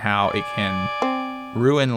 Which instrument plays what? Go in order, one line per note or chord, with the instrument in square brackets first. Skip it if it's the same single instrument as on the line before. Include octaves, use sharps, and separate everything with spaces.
[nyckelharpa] D5 G#5
[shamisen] C4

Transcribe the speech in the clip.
how it can ruin